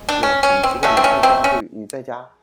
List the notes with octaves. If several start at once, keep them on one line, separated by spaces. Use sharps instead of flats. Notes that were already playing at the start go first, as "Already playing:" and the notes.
Already playing: G#3
D4
C#4
C#4
C4
D3 F#3 A3 C#4
C4
C#4
C4
C#4